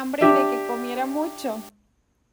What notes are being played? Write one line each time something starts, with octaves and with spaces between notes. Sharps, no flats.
D4 G4 E5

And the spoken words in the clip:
hambre y de que comiera mucho.